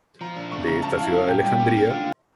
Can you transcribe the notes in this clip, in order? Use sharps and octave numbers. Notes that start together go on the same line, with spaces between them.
F3 A#5
D4
A3 C#6
C#3 A#5
F3 A5
E4 F5
C#4
A#2 G4
G3 G4
C#4
A#3
D3 F4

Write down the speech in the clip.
de esta ciudad de Alejandría,